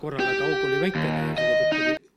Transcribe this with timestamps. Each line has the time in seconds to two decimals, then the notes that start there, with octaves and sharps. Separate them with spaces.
0.20 G4
0.95 D#2
1.38 D#5
1.72 D#4